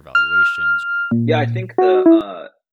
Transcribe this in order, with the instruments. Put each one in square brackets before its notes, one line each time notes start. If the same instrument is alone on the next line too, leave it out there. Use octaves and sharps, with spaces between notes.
[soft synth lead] F6
A#2
F#4
E4